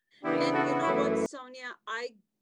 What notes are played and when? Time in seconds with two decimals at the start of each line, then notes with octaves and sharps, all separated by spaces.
0.23 C#3 E3 B3 D4 E4 G4
0.53 F#4 A4
0.82 F#2 E3 A3 E4